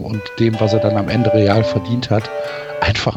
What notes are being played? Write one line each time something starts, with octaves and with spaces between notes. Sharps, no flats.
B4
E4 D5 G5 G#5
D3 D4 G5
C4 A4
A3 A#4 D5 G5
D3 C#4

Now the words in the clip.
und dem, was er dann am Ende real verdient hat, einfach